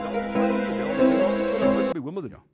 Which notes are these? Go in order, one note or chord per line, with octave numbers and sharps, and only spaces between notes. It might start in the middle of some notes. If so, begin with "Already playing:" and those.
Already playing: G#3 C4 E4 B4 F5
A#4
G#3 C4 E4 B4
C5
B4
C#5
G#3 C4 E4 C5
C#5
C5
G#3 C4 E4 C#5